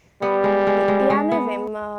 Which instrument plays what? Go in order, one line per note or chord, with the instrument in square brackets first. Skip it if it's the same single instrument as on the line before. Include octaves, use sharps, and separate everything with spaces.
[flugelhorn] G3 [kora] B3
[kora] G#3
G#3
G#3
G#3
B3